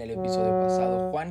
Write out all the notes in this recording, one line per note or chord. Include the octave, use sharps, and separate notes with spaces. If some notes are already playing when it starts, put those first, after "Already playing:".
F#3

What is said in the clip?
el episodio pasado. Juan